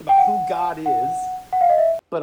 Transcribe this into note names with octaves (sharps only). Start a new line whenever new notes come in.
G5
F#5
F#5
F#5
F5
D#5
E5